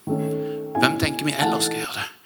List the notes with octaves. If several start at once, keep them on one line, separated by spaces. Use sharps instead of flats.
D#3 A3 C#4
B2 A3 C#4 E4 G#5
E3 A3 D#4 F#5 A5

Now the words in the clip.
Hvem tenker vi ellers skal gjøre det,